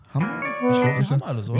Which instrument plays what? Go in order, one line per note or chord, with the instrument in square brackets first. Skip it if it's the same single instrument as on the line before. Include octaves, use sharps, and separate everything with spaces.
[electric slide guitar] E3 F#3 A#3
C#5 D5
[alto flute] B3
[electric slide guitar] D4 D#5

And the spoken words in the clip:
Haben wir? Ich glaube, wir haben alles, oder?